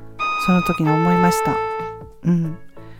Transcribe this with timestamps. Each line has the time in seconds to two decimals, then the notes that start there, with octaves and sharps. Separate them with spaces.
0.20 D#6
0.86 A4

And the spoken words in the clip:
その時に思いました。うん。